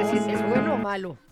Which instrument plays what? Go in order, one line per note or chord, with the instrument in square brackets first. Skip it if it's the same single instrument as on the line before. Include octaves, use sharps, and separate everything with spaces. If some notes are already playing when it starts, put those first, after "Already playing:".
Already playing: [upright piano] A2 G#3 G#4
G#3
A2
G#3